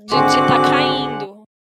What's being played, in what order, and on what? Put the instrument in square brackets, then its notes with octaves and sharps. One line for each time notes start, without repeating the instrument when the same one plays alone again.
[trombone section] G#1 C4 [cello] D3 F#5 [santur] G#3 [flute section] F#4 D6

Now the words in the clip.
De estar tá caindo.